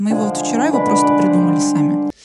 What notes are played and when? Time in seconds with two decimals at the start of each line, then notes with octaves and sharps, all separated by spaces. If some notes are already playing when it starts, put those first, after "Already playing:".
0.10 D3 F3 G#3 G#4 C5
0.72 D3 G#3 B4 D5
0.88 B4 D5
1.03 B4 D5
1.19 G#4 C5
1.34 D3 G3